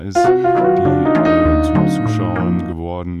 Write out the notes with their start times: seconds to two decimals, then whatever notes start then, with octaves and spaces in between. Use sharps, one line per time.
0.15 F4
0.24 C3 F#4
0.44 F4
0.55 D#3 F#3 B3 E4
0.64 F#4
0.85 C#3 D4
1.05 D#4
1.15 E3 A3 C#4 F4
1.25 D#4
1.45 D#2
1.75 D3 F#3 A3 C4
2.06 A2
2.36 F3 A#3